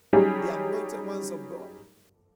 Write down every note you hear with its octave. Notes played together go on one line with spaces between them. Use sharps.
F#3 G3 C#4 D#4 G4 G#4